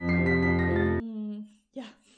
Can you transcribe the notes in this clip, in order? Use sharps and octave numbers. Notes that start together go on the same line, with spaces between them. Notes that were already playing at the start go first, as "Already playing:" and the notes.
Already playing: F2 B6
C7
C3 F3
B6
F2 B6
A#6
C3 F3
A6